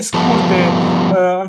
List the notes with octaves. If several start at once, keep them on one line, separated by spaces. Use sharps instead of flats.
F3 G3 B3 A4